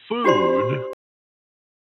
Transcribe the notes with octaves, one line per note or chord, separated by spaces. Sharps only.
D4 F#4 G4 C5 D5 C6